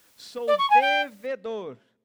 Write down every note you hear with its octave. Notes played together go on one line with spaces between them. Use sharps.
D5
C#6
G#5
G5